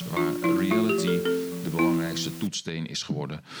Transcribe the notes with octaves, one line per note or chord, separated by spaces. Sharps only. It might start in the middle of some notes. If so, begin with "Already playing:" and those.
Already playing: F3
D4 F4
F3 E4
A3 F4
G4
F3
A4
C4 A4
F3
B3 E4
E3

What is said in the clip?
waar reality de belangrijkste toetssteen is geworden.